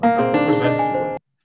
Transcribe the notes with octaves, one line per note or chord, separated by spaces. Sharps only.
A#3 F5
C4 G#4
D4 C5
D4 G#4
D4 D#5
G#5
C5